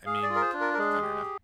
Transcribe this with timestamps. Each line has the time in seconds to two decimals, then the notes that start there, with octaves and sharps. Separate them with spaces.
0.06 G#4 F5
0.23 D5
0.30 F4
0.35 A#4
0.41 C5
0.54 D4
0.61 A#4
0.74 A#4
0.79 G#3 G#4
1.02 G4